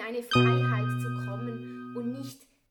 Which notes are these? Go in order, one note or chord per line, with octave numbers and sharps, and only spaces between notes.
B2 D#6 G6